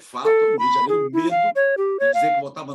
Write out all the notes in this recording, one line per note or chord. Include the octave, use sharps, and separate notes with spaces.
A4
B5
G#4
E4
F5
C#5
G4
C#5
F5